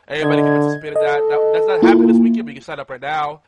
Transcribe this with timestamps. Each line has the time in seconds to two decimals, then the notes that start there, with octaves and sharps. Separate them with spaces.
0.22 D3 D#5 G#6
0.96 A4 D#5
1.82 A#3 E4 F4